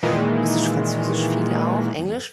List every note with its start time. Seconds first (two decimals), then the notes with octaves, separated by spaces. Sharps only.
0.03 A#2 D#3 E3 G#3